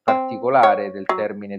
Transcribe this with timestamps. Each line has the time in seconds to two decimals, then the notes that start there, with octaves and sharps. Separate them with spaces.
0.08 C4
0.63 C#5
1.09 F#3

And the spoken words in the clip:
particolare del termine